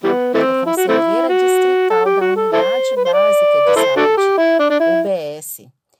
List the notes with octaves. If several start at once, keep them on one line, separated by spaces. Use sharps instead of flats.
E3 G3 B3
E3 A3 C4
E4
F#4
A3 C4 E4
F#4
A4
G4
F#4
A4
E4 A4 C5
B4
C5
D5
B4
E4 A4 C5
D4 F#4 A4
G4
E4
D4
D4
E4